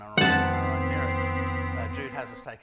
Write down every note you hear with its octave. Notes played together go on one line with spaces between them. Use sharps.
F2 D#3 B3 C4 F#5 A5